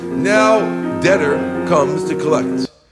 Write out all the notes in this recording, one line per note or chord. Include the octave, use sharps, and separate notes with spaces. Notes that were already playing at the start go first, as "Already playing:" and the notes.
Already playing: F2 F3 A#3
C3
C4
F3
D#4
F#2
C4
F3
F#3
D#3
C3
C3